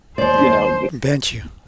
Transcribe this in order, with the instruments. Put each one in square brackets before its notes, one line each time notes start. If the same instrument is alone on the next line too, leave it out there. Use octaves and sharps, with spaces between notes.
[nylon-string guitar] D#2 D5 [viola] C5